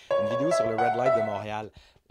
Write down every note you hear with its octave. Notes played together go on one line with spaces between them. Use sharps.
C#5
C#5
E5
F#5
E5